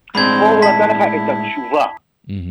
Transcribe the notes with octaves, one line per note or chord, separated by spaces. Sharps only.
A2 G#3 C4 D4 B5 G#6
E4 A5 B6